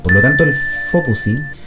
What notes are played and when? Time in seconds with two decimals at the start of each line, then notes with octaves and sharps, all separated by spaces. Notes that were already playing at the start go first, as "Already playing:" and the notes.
0.09 A6